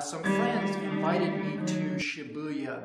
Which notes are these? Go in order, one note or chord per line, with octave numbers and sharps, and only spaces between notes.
D#3 G3 A3 D#4
G3
D#3 A3 D#4
D#3 F#3 A3 D#4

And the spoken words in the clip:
some friends invited me to Shibuya.